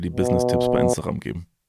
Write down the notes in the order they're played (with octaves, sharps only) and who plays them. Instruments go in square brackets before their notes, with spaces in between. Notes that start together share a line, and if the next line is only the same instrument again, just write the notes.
[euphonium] B2